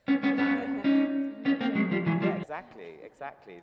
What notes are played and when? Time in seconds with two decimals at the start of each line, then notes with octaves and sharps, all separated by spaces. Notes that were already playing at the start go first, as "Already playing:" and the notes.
0.08 B3 C#4
0.23 B3 C#4
0.38 B3 C#4
0.84 C#4 D#4
1.45 B3 C#4
1.61 A#3 C4
1.75 F#3 G#3
1.91 F3 G3
2.06 E3 F#3
2.22 F3 G3